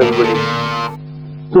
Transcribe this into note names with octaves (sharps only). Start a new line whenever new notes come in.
A2 A#3
A2
A#2 A4
A#2